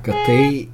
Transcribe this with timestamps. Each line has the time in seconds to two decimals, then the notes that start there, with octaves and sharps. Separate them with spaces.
0.12 G#4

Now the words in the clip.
kad tai